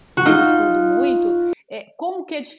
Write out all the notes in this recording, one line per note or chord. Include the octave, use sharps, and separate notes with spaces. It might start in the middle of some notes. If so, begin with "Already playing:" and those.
F#4
D#4 F4